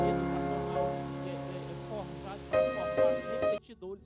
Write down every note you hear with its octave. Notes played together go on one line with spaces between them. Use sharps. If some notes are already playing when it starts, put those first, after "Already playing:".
Already playing: C#2 C#3 F3 C#5 F5
C#5 F5
C5 D#5
C5 D#5
D#5